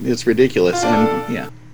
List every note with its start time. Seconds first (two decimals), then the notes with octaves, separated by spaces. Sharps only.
0.73 F4
0.83 D4
0.93 A4